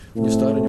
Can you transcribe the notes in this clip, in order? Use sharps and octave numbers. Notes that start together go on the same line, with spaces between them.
A2 A3 C4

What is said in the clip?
не в старой, не